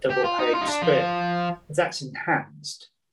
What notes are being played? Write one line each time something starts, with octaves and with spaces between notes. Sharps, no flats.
G4
F4
D#4
F4
D#4
D4
F3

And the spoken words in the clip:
double page spread, if that's enhanced,